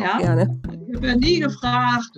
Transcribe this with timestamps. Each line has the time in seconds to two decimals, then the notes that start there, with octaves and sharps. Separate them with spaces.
0.23 B2 E4
0.64 E3
0.94 E1 G#3
1.23 C#3 G#3
1.64 C3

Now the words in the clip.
Ja. auch gerne. Ich habe ja nie gefragt,